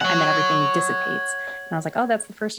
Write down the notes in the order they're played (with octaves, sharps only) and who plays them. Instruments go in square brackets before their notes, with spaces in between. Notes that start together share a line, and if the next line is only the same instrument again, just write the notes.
[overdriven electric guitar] C#5 F#5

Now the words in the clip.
and then everything dissipates. And I was like, "Oh, that's the first